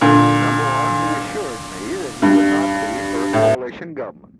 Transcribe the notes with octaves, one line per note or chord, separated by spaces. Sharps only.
A#2 D3
G2
A2